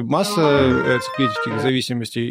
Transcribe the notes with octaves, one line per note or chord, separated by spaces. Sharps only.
G#3
D4
F2
A#4
C5
A6
D#5
A#4
D3